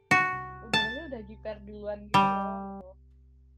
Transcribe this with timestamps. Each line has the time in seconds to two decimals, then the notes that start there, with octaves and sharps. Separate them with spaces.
0.11 F#4
0.73 A5
2.14 G3